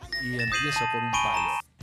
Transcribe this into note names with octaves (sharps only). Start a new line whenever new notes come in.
A#6
A6 A#6 E7
D#6 G6 C7 D#7 F#7
A5 D#7
G#5 B5 C#6 D7 D#7 G7
A#5 E7